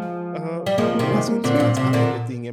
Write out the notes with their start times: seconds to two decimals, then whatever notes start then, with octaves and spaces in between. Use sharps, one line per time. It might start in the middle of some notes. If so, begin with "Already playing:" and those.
Already playing: F3 G#3
0.66 G3
0.78 F3 G#3 A#3
0.94 A#3
0.99 C3 D#3
1.11 G#3
1.28 A#3
1.44 A#2 D3 C4
1.54 D4
1.60 A#2 C4
1.77 C3
1.93 A#2 D3